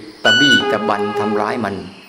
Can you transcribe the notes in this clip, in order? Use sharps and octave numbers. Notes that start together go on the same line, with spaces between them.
F#6
G#4